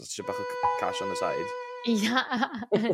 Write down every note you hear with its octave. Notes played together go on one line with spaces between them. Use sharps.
B4
G#5 B5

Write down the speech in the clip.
Os ti eisiau bach o cash on the side. Ia.